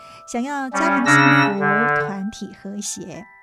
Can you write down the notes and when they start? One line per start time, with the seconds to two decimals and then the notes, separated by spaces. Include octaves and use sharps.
0.73 G3 C#4
1.06 C#3 C#4 D4 E6 A#6
1.60 D3